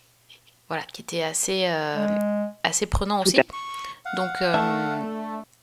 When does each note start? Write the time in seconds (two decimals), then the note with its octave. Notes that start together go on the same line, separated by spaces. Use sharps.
1.96 G#3
3.53 C#6
4.05 F5 F#5
4.54 A3 D4 E5 A5